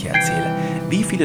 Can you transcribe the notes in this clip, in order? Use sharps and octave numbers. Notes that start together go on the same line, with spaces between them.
E3 G5 G#6 C7 D7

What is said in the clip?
hier erzähle. Wie viele